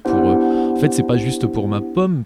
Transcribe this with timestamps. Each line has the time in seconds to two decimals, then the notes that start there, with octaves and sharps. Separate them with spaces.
0.05 B3 D4 E4 G4 C5 F#5